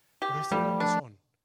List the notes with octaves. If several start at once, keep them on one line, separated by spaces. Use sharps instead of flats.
G4
F3 G3 A3
D4